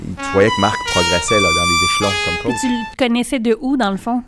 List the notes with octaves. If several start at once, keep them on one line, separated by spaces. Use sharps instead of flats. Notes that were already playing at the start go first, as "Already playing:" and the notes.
C#4
B5
A#4
D6
G#4
A5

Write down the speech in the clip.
tu voyais que Marc progressait, là, dans les échelons comme Puis coach. tu le connaissais de où, dans le fond?